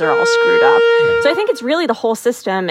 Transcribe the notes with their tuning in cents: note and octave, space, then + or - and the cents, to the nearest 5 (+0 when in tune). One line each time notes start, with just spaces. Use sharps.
A#4 +0